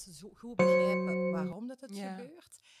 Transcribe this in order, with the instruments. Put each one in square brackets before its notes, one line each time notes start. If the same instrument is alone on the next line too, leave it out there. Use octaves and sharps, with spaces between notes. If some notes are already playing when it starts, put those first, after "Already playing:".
[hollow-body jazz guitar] F#3 [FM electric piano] C5 C#7